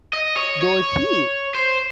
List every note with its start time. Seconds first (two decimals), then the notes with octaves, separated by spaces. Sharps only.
0.13 D#5
0.37 C#5
0.61 C#5
1.55 C5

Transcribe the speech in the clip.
โดยที่